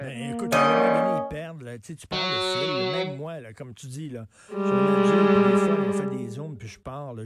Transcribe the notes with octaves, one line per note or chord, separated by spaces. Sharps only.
A#3
D3 D#3 G3 C#4 D#5
F#3
G3 G#3